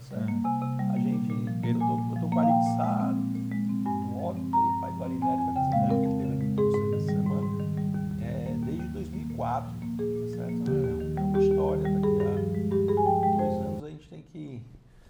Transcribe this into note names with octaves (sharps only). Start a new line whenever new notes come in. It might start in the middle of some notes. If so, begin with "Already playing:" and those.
Already playing: C3
G3
A#3
C3 G#5
C3
G3
A#3
A#2
A#2
F3
A#3
A#2 G#5
A#2
F3
A#3
F5
A#2 G5
A#2
G#3
C4
A#2
A#2
G#3
C4
G2 G#5
G2
F3
C4
G2 A#5
G2
F3
C4
C4 G#5
F2 G#5
C#3 G5
G#3 F5
C4 A#4
F2
C#3
G#3
G#2 G#4
G#2
D#3
G3
G#2
G#2
D#3
G3
D#2
D#2
D#3
A#3
D#2
D#2
D#3
A#3
A#2
A#2
F3
A#3
A#2 G#4
A#2
F3
A#3
D#2 G4
D#2
D#3
G3
D#2 G4
D#2
D#3
G3
G2 G#4
G2
F3
G#3
G2 G4
G2 G#4
G#5
F3 G5
G#3 G5
F2 C5